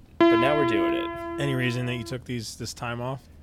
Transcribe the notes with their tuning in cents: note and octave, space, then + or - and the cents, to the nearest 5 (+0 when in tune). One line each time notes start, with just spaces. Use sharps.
E4 +40